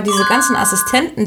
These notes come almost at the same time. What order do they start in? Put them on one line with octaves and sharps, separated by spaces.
D6 C6 G#6 F#6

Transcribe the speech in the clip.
diese ganzen Assistenten,